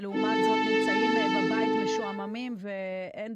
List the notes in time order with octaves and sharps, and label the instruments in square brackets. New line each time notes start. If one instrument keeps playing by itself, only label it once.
[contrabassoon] G#1 [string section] A4